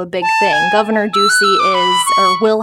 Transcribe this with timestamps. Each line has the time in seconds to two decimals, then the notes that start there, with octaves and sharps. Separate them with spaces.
0.22 A5
0.53 G#5
1.13 E6
1.29 F#6
1.44 E6
1.59 D6
1.74 B5
2.06 C#6